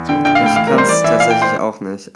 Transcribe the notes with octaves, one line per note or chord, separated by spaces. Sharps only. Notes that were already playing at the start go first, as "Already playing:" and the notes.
Already playing: E2
D3 G5
A#1 G5
F5
A2 G5
E3 F5
A#4
G3
C5
E3 D5
E3 E5
A#2 F5
G5
C5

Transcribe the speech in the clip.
So. Ich kann es tatsächlich auch nicht.